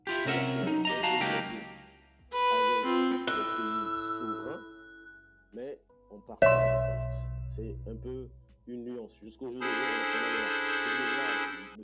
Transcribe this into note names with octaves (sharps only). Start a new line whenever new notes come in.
E4 F4 G4
C3 C#4 A#4 E5 F#5
F#3 D#4
G4 D#5 A#5
F#4 F5 A5 A#5
C#2 F#3 A#3 D#4 G4 G5
B4
C4 F4
A2 E6 F#6
B1 C#5 E5 C6
C#4 D4 E4 G#4 A4 C5